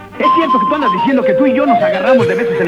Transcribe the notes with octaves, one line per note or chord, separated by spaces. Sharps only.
C6
C#6
C6
C#6
A#5
C6
A#5
C#5
C5
F5
D#5
C#5
C5
A#4